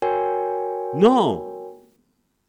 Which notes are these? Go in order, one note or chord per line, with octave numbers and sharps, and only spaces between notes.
F#4 A#4 C#5 G5 G#5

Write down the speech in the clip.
Non.